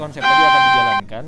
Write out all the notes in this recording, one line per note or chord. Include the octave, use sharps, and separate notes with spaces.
G5 C6